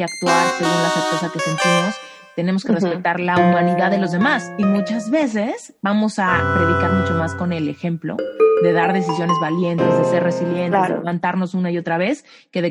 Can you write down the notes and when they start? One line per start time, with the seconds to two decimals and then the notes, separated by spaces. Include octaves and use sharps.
0.08 C7
0.26 C4 F#4 C5
0.63 D#4 F#4
1.39 C#5
1.58 C5 D5 G5
3.36 F3
4.21 C#5
4.63 D#5
6.27 F#2 C3 B4 E5
8.19 C5
8.40 A4
8.57 C5
8.83 G5
9.09 B5
9.29 C6
9.78 C3 F3 G#3 A#3 C4